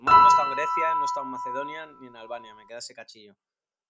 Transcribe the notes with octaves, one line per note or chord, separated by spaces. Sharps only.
B5 E6